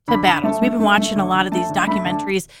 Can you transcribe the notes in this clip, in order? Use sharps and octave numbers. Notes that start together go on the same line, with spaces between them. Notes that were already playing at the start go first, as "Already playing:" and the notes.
D3 B5
D3 B5
A3 A5
A3
A3
A3
D3
D3
A3 A5
D3
A3 B5
D3 A5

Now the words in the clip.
battles. We've been watching a lot of these documentaries.